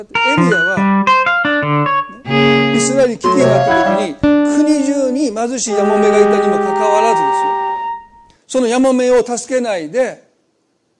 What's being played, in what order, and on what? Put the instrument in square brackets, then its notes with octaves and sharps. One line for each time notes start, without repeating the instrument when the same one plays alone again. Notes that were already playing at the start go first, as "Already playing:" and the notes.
[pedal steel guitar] A#4
F3
F#6
G3
C5
F5
D4
D3
C#5
[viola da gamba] C#3 A#3 G#4
[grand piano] F#3 A3 [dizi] C6
[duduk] C3 [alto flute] C5 [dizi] C#5
[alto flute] F5
[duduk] E4 [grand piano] F#5 G#6
[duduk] G3 [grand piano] D#4 E5 G5
[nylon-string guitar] D4
[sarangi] G#3 [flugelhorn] G4
[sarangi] A#5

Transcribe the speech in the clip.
ってエリアは、ね、イスラエルに飢饉があった時に国中に貧しいヤモメがいたにもかかわらずですよ。そのヤモメを助けないで